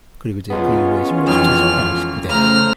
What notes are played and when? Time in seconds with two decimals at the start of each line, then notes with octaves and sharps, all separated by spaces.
0.50 G#3 B3 C#4 F4
1.27 F2 E3 F6
2.29 C#3 A3 C5 A#5 F6